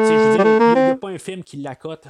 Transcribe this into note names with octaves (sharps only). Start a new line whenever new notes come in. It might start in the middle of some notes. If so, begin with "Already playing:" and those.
Already playing: A3
G3
A3
A#3
C4